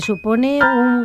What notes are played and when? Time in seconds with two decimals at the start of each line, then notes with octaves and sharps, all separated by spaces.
0.02 D#7
0.61 A#5 B5 F6 G6 A6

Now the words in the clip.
supone un